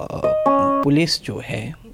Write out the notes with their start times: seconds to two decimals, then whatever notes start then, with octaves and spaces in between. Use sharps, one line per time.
0.24 D#5
0.46 C#4